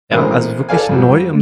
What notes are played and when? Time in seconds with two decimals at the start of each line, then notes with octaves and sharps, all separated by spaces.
0.11 A1 B2 G#3 C4 A#4
0.69 A4 B4 D5 F5 G#5
0.89 F2 G3 F#4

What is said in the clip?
Ja, also wirklich neu im mhm.